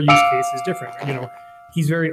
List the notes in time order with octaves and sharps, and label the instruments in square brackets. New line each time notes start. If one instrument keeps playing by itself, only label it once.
[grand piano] F5 D6 E6 C#7 D7 F7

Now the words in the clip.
use case is different, you know he's very